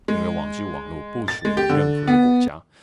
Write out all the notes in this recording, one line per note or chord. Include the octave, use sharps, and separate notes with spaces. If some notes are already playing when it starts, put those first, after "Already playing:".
G#3
A6
G#3
G4
D3
B3